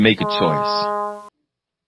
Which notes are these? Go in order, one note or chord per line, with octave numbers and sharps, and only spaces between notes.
G#3